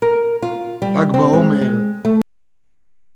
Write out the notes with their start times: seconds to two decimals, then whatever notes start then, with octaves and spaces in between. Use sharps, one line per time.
0.02 A#4
0.42 F4
0.82 G3
1.14 C4
1.33 G#3
1.61 G#3
2.05 A3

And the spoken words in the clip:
רק בעומר